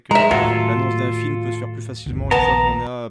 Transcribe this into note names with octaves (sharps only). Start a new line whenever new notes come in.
G#3 E5 A#5
D#2 A2 F#3 F4 A4
G1 D2
A#1 D#2 B3 A5 A#5